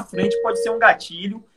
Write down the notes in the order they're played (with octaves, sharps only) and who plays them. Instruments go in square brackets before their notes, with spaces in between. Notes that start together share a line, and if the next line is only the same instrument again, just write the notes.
[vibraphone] A#4 C#5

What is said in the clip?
frente pode ser um gatilho